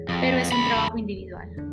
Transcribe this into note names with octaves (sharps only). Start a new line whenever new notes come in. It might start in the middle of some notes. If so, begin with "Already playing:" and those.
F2
C#2 B5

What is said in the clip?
pero es un trabajo individual